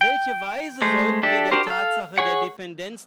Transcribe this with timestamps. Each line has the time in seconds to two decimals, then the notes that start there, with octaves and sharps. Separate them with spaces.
0.01 G5
0.82 G#3 A3 C5
1.23 D4 G4 A4 E5
1.51 D4 F#4 G4 A#4 C5
1.67 A4 F5
2.18 G#4 C#5 F#5